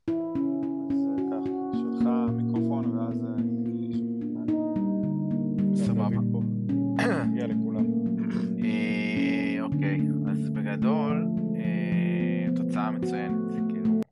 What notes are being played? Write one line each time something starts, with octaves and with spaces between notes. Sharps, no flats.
E4
C#4
E4
C#4
F#4
F#4
A#3
A#3
A#2
E4
B3
B3
A#3
F4
A#3
D4
D#4
G3
D3
A#3
G3
A#2
A#2
A#3
C#4
C#4
A3
A3
A#3
F#3
F#3
A#3
F#3
C#4
C#4
D3
A3
A3
A3
A3
F3
G#3
F3
F3
B3
B3
B3
F#4
A3
A3
A3